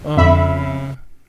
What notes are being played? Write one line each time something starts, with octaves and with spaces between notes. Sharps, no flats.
F2 E5 B5